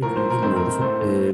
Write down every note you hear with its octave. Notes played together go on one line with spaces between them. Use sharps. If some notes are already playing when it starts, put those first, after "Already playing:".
A2 F3 A#3 A#4
C5
A#4
G2 D#3 A3 C4 C5
A#4
A2 A3 C4 C5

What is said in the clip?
bilmiyoruz. E,